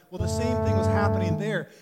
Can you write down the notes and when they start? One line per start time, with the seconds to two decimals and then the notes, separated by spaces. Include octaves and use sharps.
0.20 F2 G#2 C#3 A3
0.67 G2
1.30 D#3 G#3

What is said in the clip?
Well, the same thing was happening there.